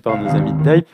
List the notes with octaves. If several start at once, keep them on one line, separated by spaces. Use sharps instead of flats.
C2 F5
C3 D#3 G3 F5
D#2
D#3 A#3